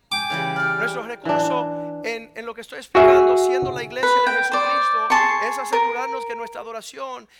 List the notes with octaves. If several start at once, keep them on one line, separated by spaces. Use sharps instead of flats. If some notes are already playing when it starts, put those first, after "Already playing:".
G5 G#5 D6
C#3 E3 G3
G4 D5 F6
E3 D4
F#4 G#4 E5
B4
G5
C5 D5
G#4 A5 C6 C#6
A#4